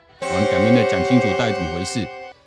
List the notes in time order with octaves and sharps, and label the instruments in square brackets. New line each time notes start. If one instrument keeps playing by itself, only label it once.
[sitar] C4 [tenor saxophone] C#4 [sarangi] G4 [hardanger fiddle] C5 F#5